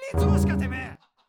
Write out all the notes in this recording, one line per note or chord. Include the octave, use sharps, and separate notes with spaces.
E2 G2 C#3